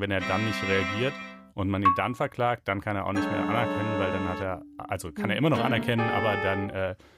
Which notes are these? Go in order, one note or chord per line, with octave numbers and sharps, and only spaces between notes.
G3 C4 E5 D6 A#6
C#6
C#3 F#3 G#3 D4 A4 C#5 D#6 G6
D#2 B2 D3 A3 A#3 F5
F#4 G#4 A4 D5 G5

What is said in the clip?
Wenn er dann nicht reagiert und man ihn dann verklagt, dann kann er auch nicht mehr anerkennen, weil dann hat er, also kann mhm. er immer noch anerkennen, aber dann äh,